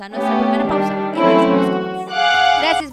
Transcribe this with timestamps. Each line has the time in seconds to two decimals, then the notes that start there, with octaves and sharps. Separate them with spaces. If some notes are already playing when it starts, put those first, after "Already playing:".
0.14 A3 B3 C#4 G4
0.66 D#3 G3 D4
1.16 E3 F#3 A3 C4 C#4 E4
1.56 F#4
2.10 G#4 F5 F#5 D6 F#6